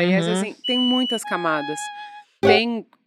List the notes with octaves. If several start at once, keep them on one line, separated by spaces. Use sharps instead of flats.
F#7
G#5
G4 C#5 F#5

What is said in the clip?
Uhum. E assim, tem muitas camadas. Tem